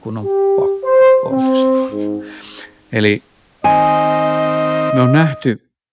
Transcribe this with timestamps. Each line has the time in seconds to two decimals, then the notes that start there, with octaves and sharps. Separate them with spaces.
0.24 G4
0.84 C5
1.32 C4
1.91 G#2
3.64 D#3 C4 D#5 G#5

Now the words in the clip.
kun on pakko onnistua. Eli me on nähty